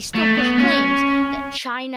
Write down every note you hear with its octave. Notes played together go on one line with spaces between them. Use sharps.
A3
B3
C#4